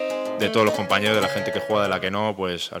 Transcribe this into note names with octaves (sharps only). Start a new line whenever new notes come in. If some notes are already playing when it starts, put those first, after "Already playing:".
Already playing: C4 D#4
G#3
A2
A3
A3
D#4
E3 C#4
F#2 C4
E3 C#4
C4
C#3 C#4
A3
E3
C3
G#3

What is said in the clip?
de todos los compañeros, de la gente que juega, de la que no, pues al